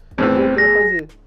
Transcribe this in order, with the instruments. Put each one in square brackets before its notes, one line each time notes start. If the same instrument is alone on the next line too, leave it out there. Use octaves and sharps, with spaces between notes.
[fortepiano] E2 A2 E3 [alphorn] C4
[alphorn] G#4 [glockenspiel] A#6